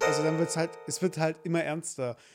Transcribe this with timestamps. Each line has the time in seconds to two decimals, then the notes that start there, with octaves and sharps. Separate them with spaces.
0.01 A4 A#4 C5 D#5 F#5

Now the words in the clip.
also dann wird es halt, es wird halt immer ernster.